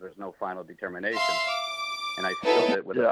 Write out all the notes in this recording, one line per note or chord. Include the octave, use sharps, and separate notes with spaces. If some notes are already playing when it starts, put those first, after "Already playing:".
E5 F5 C6
D6
B3 C#4 D#4 E4 A4 B4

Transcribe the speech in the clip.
there's no final determination. And I sealed it with Yeah.